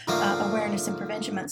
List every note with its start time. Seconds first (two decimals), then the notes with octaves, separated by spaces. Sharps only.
0.07 G#2 D3 F3 A3 A#3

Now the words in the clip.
uh, Awareness and Prevention Month.